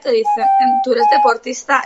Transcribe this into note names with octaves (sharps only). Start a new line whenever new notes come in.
G#5
G5
G#5